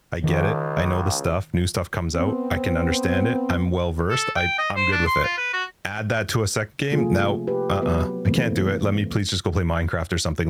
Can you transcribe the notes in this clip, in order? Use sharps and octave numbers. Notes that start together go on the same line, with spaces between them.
C#2 D#3
B3 C4
A4
G5
D#5
C5
D4
C6
F4
B4
F#4
C3 F3 A3 A#3 F4 G#4
G4 B4
F#3 B3 B4
B2 E3 G3 A3 A#3 C4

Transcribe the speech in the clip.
I get it. I know the stuff. New stuff comes out. I can understand it. I'm well versed. I I'm good with it. Add that to a second game. Now, uh-uh. I can't do it. Let me please just go play Minecraft or something.